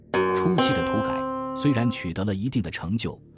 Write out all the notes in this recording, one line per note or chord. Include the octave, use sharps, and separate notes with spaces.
F#2
C4